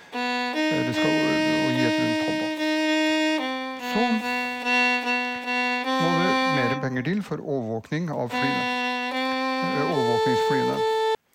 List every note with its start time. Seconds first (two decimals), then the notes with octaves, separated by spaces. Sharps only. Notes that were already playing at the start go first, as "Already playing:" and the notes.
0.14 B3
0.55 D#4
0.95 D#4
1.77 D#4
2.59 D#4
3.40 C4
3.81 B3
4.22 B3
4.63 B3
5.04 B3
5.45 B3
5.85 C4
8.31 B3
9.13 C4
9.94 A4
10.75 A4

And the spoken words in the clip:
Det skal gi et rundt tall, da. Så må det mer penger til for overvåkning av flyene. Eh, overvåkningsflyene.